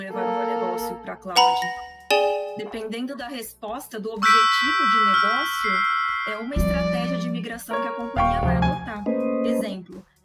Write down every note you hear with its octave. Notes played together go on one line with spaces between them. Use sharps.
A#3 A4
B4 F#5 A#5 B5
A#6
G#4 D5 G5 G#5 E7 G7
C#6 E6 F#6 G6 B6 D7
F6
C7
F3 G3 D5
A#4 C#5
D#1 F5 G5 C#6
D2 C3 F3
G#5
A3 A#3 C#4 B4 C5 D#5